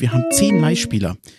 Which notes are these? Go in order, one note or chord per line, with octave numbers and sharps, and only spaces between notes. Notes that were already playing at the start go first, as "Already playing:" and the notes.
E4 E5
C#4 C#5
A#3 A#4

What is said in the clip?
Wir haben zehn Leihspieler.